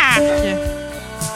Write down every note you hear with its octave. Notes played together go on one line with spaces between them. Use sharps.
D4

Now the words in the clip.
Arc!